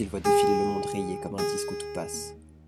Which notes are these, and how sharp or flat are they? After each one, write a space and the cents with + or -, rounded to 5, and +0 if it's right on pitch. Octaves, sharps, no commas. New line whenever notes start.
G#4 -35
G#4 -20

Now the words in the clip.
il voit défiler le monde rayé comme un disque où tout passe.